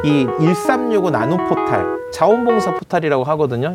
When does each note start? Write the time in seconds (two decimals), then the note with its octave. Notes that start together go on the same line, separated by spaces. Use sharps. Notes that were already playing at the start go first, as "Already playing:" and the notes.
Already playing: A#4 B4
0.09 G#4
0.28 F#4
0.47 G#4
0.65 D#4
1.20 E4
1.39 F#4
1.57 G#4
1.75 B4
2.31 A#4
2.49 F#4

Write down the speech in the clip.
이1365 나눔 포탈 자원봉사 포탈이라고 하거든요.